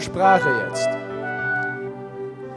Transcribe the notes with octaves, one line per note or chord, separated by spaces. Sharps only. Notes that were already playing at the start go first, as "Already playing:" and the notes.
B4
E5
F#5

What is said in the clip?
Sprache jetzt.